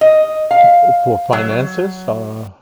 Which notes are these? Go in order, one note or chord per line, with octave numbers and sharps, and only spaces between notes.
D#5
F5
F#3